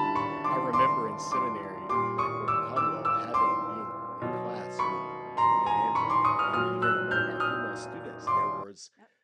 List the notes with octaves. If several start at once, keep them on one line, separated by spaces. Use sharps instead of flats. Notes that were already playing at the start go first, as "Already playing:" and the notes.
Already playing: D3 G3 A5 B5
B5 C#6
C6 D6
C6 D6
C6 D6
A#2 G3 C6 D6
C#6 D#6
D6 E6
D6 E6
D6 E6
C6 D6
B2 F#3
B5 C#6
A#5 C6
G#5 A#5
B5 C#6
C6 D6
C#6 D#6
D#6 F6
A#2 F#3 D#6 F6
E6 F#6
F6 G6
D#6 F6
C6 D6